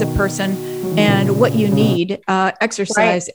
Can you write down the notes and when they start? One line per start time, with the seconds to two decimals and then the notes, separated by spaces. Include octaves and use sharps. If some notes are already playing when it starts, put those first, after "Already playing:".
Already playing: B2 D#3
0.83 F#3
0.91 E3
0.99 D#3
1.08 A#2 C#3
1.72 C#3
1.79 B2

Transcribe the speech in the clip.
a person, and what you need uh, exercise right.